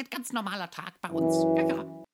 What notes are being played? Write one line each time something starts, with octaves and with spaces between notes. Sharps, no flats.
F#2 E3